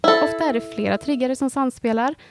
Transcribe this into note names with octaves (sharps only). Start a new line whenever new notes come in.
E4 A4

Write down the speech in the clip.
Ofta är det flera triggare som samspelar,